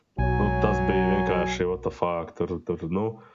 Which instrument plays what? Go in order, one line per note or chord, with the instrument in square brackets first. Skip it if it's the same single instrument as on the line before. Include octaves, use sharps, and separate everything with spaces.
[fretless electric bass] B1 [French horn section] F#3 [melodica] G#5